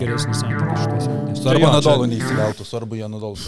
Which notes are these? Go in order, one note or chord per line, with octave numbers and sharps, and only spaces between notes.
A2 D3
F3 G#3
A2 D3
E3
D3 F3 G#3
C3
G#3 D4
C3
G#3 D4
F3
B3 E4
C3 F3
D3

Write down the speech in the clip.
geresnį santykį šitos rungtynės. Svarbu tai Nadolų čia... neįsiveltų, svarbu jie Nadolų.